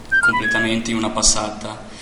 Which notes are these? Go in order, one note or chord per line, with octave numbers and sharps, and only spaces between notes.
G6
F6
B5
G#6